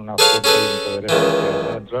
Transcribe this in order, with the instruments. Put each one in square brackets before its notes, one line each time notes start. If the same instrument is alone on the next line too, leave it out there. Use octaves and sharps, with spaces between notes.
[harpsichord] G#4 A4 B4 C#5 F5 A5
C#4 G#4 A4 B4
C#2 D#3 E3